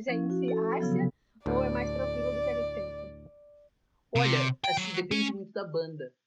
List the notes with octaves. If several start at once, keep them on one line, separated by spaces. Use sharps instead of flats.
F3 C#4 E4
F#4
A4
C#3 F3 F#3 B3
C3
D2 A2 D5
C3
G5
F#3
C#4